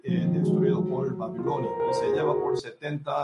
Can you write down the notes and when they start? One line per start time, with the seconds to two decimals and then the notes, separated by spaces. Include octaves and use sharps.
0.08 F3
0.16 D#3
0.25 F3
0.33 F#3
0.41 G#3
0.49 F#3
0.58 G#3
0.66 F#3
1.38 F4
1.47 A#4
1.55 C5
1.63 A#4
1.80 A#4
1.88 C5
1.96 A#4
2.04 G#4
2.13 F#4
2.20 A#4
2.28 G#4
2.37 F#4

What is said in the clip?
eh, destruido por Babilonia y se lleva por 70